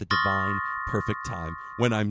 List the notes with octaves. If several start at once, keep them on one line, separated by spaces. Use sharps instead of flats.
C6 C#6 D#6 F6 A6 A#6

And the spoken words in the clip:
the divine, perfect time when I'm